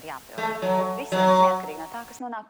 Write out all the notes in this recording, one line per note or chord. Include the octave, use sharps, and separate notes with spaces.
A3
F#3
F#3